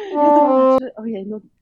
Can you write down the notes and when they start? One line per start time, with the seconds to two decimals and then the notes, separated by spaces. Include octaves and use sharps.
0.13 D4
0.45 C4